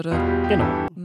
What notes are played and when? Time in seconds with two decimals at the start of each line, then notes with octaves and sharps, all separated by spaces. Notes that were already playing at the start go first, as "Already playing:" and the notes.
0.11 E2 B2 G3 F4
0.27 G4
0.44 G4
0.60 G2 E3 G3 A4